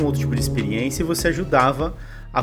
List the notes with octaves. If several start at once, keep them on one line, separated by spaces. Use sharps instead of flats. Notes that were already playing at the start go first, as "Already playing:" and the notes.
Already playing: D#2 C#3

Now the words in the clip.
um outro tipo de experiência e você ajudava a